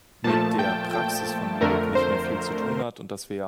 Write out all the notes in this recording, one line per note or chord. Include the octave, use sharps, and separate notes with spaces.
A#2 F3 A3 A5
G5
G5
F2 D3 A3 A#4
C5